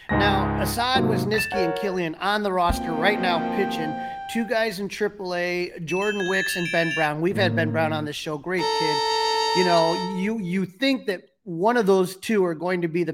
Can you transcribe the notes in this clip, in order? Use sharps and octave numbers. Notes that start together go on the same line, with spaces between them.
C#2 G#2 G#3 A#6
G#2 C3 F#3 A#3
A6 E7
A#4 C#5 F#5
B2 D#3 F3 A#3 C4 G5
E7
G7
G#6
A6
F7
D7
F7
A2 A#3
A4 A#5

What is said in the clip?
Now, Assad Wesneski and Killian on the roster right now pitching. Two guys in AAA, Jordan Wicks and Ben Brown. We've had Ben Brown on this show. Great kid you know, you you think that one of those two are going to be the